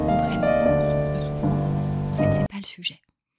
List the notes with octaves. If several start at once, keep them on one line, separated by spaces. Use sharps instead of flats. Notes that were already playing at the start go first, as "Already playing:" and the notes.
Already playing: F1 D#2 D#3 D#5
F5
F5
D5
D#5
D2 D3 D5
G1 G2 D3
G#1 G2 D3 D#5